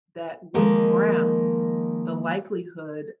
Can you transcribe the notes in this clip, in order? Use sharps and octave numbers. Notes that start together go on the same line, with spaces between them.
D#3 F3 G#3 A#3